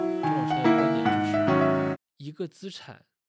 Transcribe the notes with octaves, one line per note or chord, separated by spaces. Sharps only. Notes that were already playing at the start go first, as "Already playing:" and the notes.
Already playing: F#3 E4
D#3 G#5
F#5
A#3 E4
E5
G#2 F#5
E5
D#3 F#3 C#4
E5